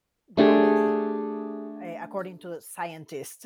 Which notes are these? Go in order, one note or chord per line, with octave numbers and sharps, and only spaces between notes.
A3 D4 G4 G#4